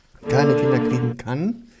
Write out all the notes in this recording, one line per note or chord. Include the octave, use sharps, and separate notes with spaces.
D3 A#3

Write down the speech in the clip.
keine Kinder kriegen kann.